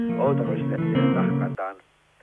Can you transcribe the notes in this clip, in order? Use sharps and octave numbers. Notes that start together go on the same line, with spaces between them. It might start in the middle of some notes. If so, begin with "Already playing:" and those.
Already playing: A#3
F3 A3
C#3
E3 A3
C#3
E3 A3
C#3 A#3 C4
F#3 A3
C#3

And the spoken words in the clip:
outakosille tahkantaan